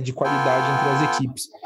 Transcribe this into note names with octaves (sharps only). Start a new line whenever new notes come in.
B3 F4 A4 G5 G#5